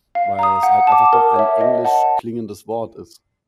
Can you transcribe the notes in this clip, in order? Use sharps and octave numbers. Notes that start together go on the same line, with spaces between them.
F5
A#5 D#6
F#5
A5 D6
A#4
C#5 E5
D#5
F#5 A5